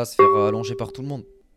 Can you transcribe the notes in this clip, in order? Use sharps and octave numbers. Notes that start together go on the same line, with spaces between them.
G4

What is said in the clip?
à se faire allonger par tout le monde.